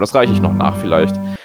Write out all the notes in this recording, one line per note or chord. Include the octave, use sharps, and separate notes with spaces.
G1 F#2 G3
G3